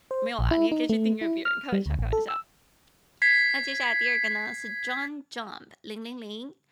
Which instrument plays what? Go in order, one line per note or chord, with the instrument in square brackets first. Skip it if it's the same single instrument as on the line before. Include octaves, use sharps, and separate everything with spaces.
[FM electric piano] C5
A#1
E4
D#4
A3
E4
F6
G3
D2
A1
A4
E6
[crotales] G#6 B6 C7